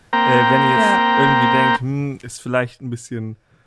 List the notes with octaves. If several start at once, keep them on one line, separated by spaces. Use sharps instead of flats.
A#3 C4 G5 A#5